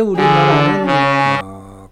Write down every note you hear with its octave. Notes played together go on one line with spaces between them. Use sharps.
D3 G#4
D4
C#3 C#4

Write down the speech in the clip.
우리나라는 어,